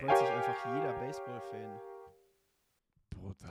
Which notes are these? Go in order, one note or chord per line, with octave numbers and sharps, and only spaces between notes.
G4 A#4 C#5 F5 G5 G#5